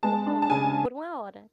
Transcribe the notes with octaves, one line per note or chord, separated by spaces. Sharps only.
G#3 A5
D4
A5
C#3 G#5